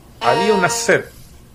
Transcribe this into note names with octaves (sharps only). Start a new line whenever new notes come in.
A#3 A#5